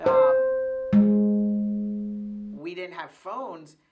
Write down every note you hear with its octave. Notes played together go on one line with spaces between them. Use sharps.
C5
G#3